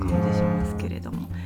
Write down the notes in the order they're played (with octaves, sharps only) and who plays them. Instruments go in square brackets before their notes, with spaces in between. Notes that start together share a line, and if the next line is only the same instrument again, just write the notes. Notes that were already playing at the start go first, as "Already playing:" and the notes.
[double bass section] G#2 [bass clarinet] F3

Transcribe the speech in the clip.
感じしますけれども、